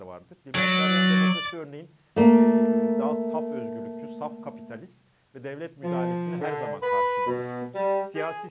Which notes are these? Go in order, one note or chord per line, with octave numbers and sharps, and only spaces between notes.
F#3 D5
A3 A#3
F3
D3
B4
B2
G3
G#4